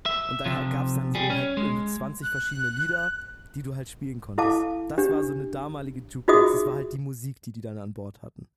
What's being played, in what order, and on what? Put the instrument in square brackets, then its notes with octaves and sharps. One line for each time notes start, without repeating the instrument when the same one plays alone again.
[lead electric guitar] E5
C3 F3
G3 G#4
C#4
G#3
[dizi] F#6
[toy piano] E4 A4 F5 A5 D6
D4 G4
D#4 F4 F#4 G#4 E5 D#6